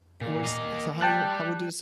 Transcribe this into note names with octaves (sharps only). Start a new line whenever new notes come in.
A#2
A#3 D#5
G3 G5 A5 F#6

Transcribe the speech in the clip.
so how do you how would do this?